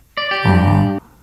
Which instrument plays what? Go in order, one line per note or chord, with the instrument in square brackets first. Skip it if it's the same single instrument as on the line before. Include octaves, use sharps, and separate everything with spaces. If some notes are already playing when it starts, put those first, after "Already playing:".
[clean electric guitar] D5
G4
G2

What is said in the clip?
어,